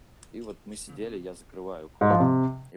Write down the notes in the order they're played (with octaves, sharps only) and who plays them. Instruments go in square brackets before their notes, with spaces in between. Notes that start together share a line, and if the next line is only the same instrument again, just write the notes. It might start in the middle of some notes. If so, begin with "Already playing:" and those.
[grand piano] G#2
F3
C3